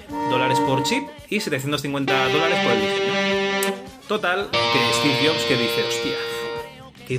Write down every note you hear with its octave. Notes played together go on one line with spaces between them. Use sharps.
D4 A#4
G3 G4
A#4 D5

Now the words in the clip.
dólares por chip y 750 dólares por el diseño. Total, que Steve Jobs que dice, hostia, qué